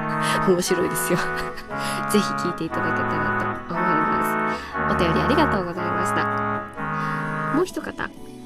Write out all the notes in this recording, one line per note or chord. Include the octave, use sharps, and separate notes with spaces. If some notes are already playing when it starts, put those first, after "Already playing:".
Already playing: D#3 A3 D#4
E3 B3 F#4
C#3 G#3 C#4
A2 G#3 B3 F#4
E3 A3 D#4 F#4 A4
D#2 D#3 A3 C#4 F#4
A2 G#3 C#4 G#4
D#3 G#3 C#4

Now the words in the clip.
面白いですよぜひ聞いていただけたらと思います。お便りありがとうございました。もう一方